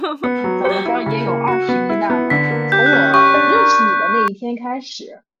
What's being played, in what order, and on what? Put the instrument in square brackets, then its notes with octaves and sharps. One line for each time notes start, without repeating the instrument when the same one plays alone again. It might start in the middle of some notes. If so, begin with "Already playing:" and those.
[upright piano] B3 [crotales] C#7
[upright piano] F#3
[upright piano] G4 [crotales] C#7
[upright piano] E4
C#3
A#3
[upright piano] F#4 [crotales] C#7
[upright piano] B3
E4
B3
[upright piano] D3 [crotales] B6
[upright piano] A#3
[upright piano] G4 [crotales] G6
[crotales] F#6
[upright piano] C#4
[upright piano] G4 [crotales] C#6
[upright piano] D4
A#4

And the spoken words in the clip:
怎么着也有二十一难了。从我认识你的那一天开始，